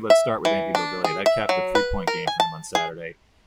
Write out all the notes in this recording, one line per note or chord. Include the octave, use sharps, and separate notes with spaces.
E5
E3
D4
G#4
E5
F#3
B4
A#4
G#5
A5
G#4